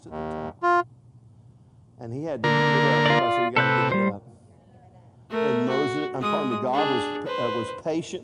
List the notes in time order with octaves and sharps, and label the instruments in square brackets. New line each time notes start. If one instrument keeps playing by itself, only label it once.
[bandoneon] D#2
F4
[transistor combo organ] D3 A#3 A#4
[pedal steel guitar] F4 D5
[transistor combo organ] C3 [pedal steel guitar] A4 B4 G6
[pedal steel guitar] G3 C5
[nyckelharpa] A3 A#4
F#4
G#3 D#6
D4 G#4
B4 C5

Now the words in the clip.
to the top. And he had to give it up. Everybody say, You got to give it up. And Moses, um, pardon me, God was, uh, was patient